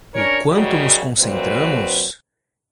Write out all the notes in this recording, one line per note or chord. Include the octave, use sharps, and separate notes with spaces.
C#4 D4 A#4 C#5
F#2 C#3 G3 D#4 F#4
A#2 F#3 C4 D#4 B4